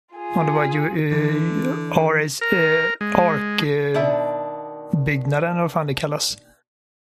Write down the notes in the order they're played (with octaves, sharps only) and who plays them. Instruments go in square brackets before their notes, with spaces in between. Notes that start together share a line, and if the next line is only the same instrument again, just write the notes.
[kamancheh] F4 G#4
[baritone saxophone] D3 [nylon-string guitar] E3
[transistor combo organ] A#4
G#3
[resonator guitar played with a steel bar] B2 D#3 D4 E5